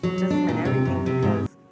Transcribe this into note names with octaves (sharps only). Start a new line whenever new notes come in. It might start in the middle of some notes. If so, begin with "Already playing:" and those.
F#3
D4
A#2
C3
F#2
C3
G#2